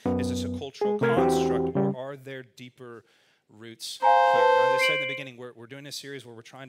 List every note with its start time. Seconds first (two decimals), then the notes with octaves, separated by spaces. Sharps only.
0.05 F#2 B3
0.81 G#3 G#4
1.01 C3 A3 A#4 F6 G#6
1.16 E2 E3 C4 F#4 G4
1.75 C#3 G3
4.02 C5 F5 G#5 A#5
4.36 B4 A5
4.79 C7 D7 F#7